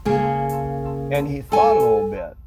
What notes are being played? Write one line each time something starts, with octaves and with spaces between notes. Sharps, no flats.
C#3 A#3 G#4
A4 G#5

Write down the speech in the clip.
And he thought a little bit.